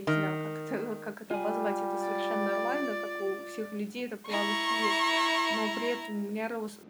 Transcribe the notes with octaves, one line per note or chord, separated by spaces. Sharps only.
D#3
G3 F4 G#5
D5
E4 A#5 C#6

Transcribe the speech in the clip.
не знаю, как это, как это обозвать, это совершенно нормально, как у всех людей, это плавающий вес. Но при этом у меня рост,